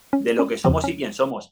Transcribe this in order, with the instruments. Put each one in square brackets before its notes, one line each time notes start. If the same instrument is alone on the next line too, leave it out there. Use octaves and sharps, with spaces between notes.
[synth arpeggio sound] C#4
C#4
E2 C#3 F3 C4
C#4